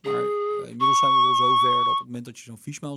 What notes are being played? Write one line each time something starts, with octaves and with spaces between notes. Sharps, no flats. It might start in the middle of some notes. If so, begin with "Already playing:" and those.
G#4
C#6